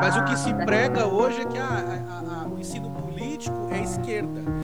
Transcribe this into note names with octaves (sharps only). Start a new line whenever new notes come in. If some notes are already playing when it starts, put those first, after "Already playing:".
Already playing: C#3
C#4
G#2
B2
F#3
A#3
B2
A#2
A#2
E3
F#2
C#3
D#2
A#3
A#2
B1
A#2
D#3
D#3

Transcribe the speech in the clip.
Mas o que se da- prega hoje é que a- a- a- o ensino político é esquerda.